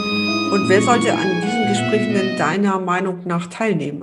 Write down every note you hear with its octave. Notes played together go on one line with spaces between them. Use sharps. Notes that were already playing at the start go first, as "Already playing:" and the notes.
Already playing: G#3 D#6
G#2
E4
C#4
A#2
G#3 C#6
E3
D#4 G#5
G#4
B3 F#5
A#2
B2 E5
B2
F#3 D#5
F#3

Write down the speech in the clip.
Und wer sollte an diesen Gesprächen denn deiner Meinung nach teilnehmen?